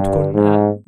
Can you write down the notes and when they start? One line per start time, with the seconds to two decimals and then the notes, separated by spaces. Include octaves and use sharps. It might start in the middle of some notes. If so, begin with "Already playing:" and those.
Already playing: G2
0.33 G#2